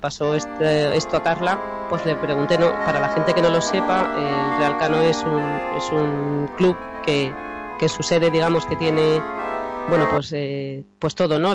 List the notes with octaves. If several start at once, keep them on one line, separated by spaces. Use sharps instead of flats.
A#3 D4 G4 D5
A3 C4 F4 G#4
G#3 C4 E4 G4
G#3 C#4 F4 D5
G#3 C#4 F#4 D#5
A4
D#5
G#3 B3 E4 G4
A#3 D4 G4
E5
A#3 D4 F#4
F5
G5
A#3 D4 G4 G#5
C4 F4 G#4 A5
B3 D#4 G4
A3 C4 E4
G#5
D#5
F#5
A3 D4 F4 G#4 F5
F#5
G#5
B3 E4 G#4
B3 E4 G#4 G5
A3 C#4 F4 G#4 F#5
B3 D#4 G4 E5
E5
A3 C4 D#4 G#4 D#5